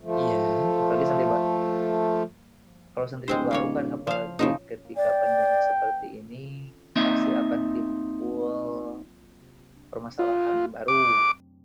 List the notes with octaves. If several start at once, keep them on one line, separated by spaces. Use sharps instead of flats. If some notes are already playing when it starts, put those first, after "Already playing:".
F3 A3
D1 G#3 C4 C5
C#3 A#3 C#5
F3 F5
F#1 C#3 F3 D#4
D5 G5
A#3 C4 D#4 D#5 E5
F4
D6